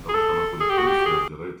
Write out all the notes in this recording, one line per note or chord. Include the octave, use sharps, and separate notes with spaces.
G#4
A4
G#4
G4
F#4
G4
G#4